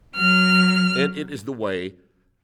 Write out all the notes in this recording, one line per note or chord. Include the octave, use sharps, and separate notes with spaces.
F#3 F6